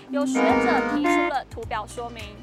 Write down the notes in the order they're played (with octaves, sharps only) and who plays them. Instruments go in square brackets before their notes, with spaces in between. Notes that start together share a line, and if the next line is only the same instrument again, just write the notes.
[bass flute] C4
[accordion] G#3 A#3 B3 [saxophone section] D#4 A#4
[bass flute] D4
[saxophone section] D#4 F4